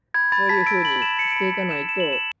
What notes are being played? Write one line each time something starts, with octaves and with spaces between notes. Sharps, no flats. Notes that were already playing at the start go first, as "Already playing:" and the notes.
B5 G#6
B5 A6
A5 B6
E6 D7
B5 F#7
E6 E7
B5 C#7
B5 D7
C#7
B5 B6
E6 E7
B5 E7
F#7
B5
E7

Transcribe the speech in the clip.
そういう風にしていかないと、